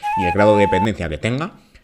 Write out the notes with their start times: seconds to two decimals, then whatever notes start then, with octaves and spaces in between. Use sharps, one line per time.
0.03 G#5
0.13 A5
0.22 G#5
0.38 A5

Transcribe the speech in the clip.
y el grado de dependencia que tenga.